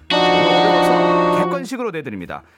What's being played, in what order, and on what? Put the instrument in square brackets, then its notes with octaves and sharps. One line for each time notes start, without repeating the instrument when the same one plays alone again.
[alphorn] F3 [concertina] D4 D#4 [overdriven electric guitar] F#4